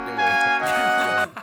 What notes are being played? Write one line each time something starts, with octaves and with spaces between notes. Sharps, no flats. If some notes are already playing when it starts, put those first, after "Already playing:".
Already playing: A#3 C#4 F#4
F5 G#5
D#5 F#5